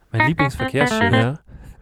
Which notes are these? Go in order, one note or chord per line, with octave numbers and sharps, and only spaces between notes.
D#4
C#4
C4
B3
A3
A#3
C4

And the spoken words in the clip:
mein Lieblingsverkehrsschild. Ja.